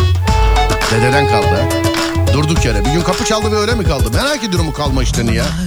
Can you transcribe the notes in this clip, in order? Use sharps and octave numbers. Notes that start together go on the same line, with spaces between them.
A4
G#4
E4
G#4
A4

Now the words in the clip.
Dededen kaldı. Durduk yere. Bir gün kapı çaldı ve öyle mi kaldı? Merak ediyorum bu kalma işlerini ya.